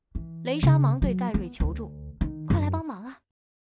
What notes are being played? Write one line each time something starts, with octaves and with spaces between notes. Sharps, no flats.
E3
C#3
F#3
B3
D2
D#3
F#2